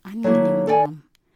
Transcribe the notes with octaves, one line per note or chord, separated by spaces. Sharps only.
F#3 A3 A#3 E4
A4 D5 G5 G#5